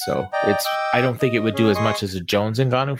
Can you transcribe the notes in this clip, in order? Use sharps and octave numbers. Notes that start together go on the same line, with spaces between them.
F#5
D5 D#5 G5 A#5
D#5 G5 D6 E6
D#5
C#4 G#4
G#4 D#5 C6 C#6 D#6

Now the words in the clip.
So it's I don't think it would do as much as a Jones and Ngannou